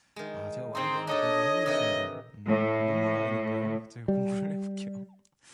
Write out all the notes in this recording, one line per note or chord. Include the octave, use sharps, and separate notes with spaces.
D#3 G#3
G#2 C4 D#4 C6
D4 G4 A4 C#5 D#5
C3 D#3 E3 D#5
A2
G3